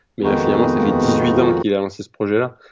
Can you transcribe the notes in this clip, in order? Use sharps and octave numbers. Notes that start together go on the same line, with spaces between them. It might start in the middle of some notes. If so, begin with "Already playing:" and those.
F2 D#3 G#3 B3 D#4 F#4
B3
B3
A#3
B3
B3
B3
F3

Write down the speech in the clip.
mais finalement ça fait 18 ans qu'il a lancé ce projet-là,